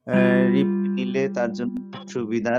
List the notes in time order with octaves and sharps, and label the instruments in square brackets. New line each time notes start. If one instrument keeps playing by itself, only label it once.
[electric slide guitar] G3 F4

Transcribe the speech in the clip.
রিপ্লে নিলে তার জন্য খুব সুবিধা।